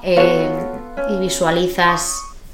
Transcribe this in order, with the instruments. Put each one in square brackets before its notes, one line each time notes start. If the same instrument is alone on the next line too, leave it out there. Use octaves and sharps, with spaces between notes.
[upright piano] B3 F4 A4 [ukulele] F#4 C#5
[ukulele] C#4
[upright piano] C#6 D#6